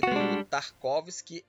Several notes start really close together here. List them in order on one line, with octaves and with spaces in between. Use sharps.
F#4 B3 G#3 D4 G3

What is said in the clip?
do Tarkovsky